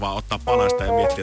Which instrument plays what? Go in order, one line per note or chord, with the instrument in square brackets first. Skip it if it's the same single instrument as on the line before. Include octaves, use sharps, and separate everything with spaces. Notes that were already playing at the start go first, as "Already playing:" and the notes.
[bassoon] B3
A#3
C#4